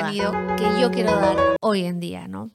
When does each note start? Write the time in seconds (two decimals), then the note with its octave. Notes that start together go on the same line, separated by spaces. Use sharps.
0.19 F#3 B4
0.33 G#4
0.48 G#4
0.64 G#4
1.07 E3 B4
1.23 D5
1.38 C#5